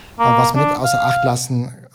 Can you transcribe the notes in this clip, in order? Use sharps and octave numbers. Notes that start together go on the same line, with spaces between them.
A#3
D4
F5